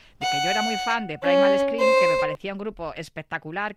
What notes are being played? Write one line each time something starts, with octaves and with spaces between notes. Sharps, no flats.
F#5
C#4
C5